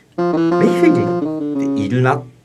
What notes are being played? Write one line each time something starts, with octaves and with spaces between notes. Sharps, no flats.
F3
D#3
E3
F3
F3
D3
D#3
D3
C#3